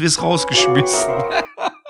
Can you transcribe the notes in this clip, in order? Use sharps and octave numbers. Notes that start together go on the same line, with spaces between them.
C#4 B4
F#4 C#5 D5 F5
F#5 G5
A#4 D#5 E5
C5 F5